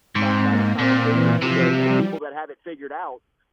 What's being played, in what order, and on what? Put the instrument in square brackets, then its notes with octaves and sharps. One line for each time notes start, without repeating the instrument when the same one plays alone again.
[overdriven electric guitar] G#2 [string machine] C4
[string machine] A#3
[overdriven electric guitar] A#2 [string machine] C4
[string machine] E3
[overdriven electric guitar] C3 [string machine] F3
[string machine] G3